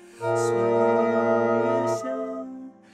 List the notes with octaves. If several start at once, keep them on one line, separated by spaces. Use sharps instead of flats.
A#2 A4 A#4 E5 D#6